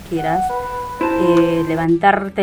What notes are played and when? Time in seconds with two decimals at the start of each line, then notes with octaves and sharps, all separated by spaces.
0.18 F#5
0.50 B4
1.01 E4 C5 A5 A#5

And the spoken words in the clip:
quieras. Levantarte